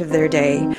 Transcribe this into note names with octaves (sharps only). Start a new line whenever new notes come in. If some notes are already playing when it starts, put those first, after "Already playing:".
C4
D#3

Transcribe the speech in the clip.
of their day,